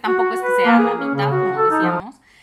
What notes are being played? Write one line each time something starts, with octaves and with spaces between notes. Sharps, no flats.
F#4
F#4
B4
A#3
G#4
C#4
C#3
F#4
A4
D#4
F3